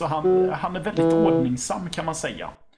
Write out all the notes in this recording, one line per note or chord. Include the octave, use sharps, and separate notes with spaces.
F#3
E3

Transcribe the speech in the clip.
Och han, han är väldigt ordningsam kan man säga.